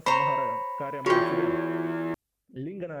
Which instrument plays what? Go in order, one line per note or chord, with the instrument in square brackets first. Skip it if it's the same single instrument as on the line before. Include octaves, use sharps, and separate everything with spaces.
[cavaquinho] C5 C#5 A#5 [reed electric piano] B5
[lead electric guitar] E2 [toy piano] F4 F#4 [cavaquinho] C#5 G5